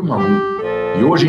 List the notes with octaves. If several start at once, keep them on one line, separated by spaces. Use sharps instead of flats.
G4
A#2 F3 A4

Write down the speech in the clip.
um a um. E hoje